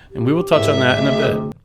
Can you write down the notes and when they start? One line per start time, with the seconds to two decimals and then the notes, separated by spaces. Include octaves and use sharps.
0.11 G4
0.53 C2 G#2 G#3 E5
0.91 D2 C3 G#3 G#4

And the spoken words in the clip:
and we will touch on that in a bit.